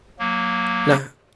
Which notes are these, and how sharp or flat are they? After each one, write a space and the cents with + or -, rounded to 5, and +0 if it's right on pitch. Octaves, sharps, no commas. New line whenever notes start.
F#3 -15 A#3 +0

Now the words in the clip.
Nah,